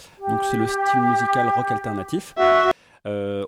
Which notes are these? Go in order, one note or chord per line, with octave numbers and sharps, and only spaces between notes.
G4
F#4 E5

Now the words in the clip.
Donc c'est le style musical rock alternatif. Euh,